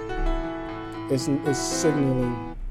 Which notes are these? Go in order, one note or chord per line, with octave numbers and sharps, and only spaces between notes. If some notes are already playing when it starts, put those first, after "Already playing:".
Already playing: A2 A4
F#4
E3
E4
E3
A2
A2
E3
E3 F#4
E4
E3 C4
B3
E3 B3
E3 B3